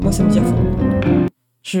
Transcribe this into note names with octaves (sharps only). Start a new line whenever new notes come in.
D1 E3
D3 G#3 B3
A#2 F3 B3
E1 C2 F#3
D2 G2 C4
C3 F3 G3 D4